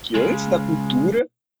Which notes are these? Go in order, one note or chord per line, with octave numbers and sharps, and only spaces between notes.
C#3 G#3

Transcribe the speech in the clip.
Que antes da cultura,